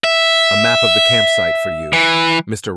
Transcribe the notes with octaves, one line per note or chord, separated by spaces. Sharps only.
E5
E3